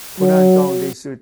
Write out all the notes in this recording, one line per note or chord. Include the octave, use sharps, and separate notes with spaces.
F#3